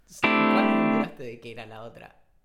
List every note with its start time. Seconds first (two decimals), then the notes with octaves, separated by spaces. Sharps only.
0.24 A3 C4 D4 E4 G4